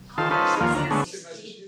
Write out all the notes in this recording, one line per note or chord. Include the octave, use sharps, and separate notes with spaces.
D#3 F4 C5 A5
C#4 D#4 F4 A4 B4 C5
D#2 F3 A#3 F4
D2 A#5
D3 G#3 A3 B3 C#4